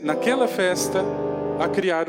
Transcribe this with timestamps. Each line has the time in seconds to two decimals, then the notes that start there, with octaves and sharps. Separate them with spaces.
0.02 E3 G3 B3 C4
0.67 E2 C3 D#3 G#3 D4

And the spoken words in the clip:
naquela festa, a criar